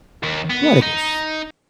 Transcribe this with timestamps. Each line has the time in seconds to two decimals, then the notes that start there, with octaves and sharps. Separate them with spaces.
0.23 D#2
0.50 B3
0.82 D#4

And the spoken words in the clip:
Glória a Deus.